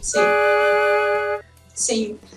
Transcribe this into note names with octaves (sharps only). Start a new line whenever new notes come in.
G#4 D5 F#6